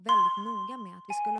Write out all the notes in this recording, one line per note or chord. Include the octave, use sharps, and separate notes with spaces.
C6
G#5